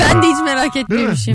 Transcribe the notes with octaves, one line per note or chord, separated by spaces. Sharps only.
F#5 B5 C#6 D#6 E6 F#6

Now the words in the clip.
Ben de hiç merak etmemişim.